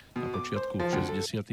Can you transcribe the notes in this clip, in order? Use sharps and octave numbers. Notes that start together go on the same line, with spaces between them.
B2
D6
C5
F3
D2
A4